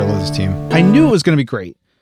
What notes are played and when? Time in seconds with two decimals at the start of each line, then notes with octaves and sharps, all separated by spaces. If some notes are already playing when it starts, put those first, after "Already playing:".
Already playing: D3 A3
0.71 D3 B3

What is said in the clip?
I love this team. I knew it was going to be great,